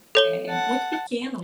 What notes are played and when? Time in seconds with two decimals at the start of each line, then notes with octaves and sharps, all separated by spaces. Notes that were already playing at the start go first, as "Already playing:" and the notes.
0.15 A4 C#5 G7
0.48 F#5 A5